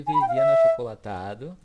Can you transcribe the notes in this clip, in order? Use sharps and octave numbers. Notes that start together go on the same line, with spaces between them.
G#5
B5
G5
F5
E5